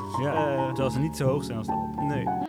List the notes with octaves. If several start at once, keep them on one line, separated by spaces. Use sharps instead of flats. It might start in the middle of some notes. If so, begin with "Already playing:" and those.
Already playing: G2 A#5 B5 C#6
A#5 C6
E3 G#5 A#5
G#5 A#5
D2
C#3 F#3
D2 G5 A5
G5 A5
C#3 F#3
F#5 G#5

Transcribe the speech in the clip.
Ja, terwijl ze niet zo hoog zijn als de Alpen. nee, Hm.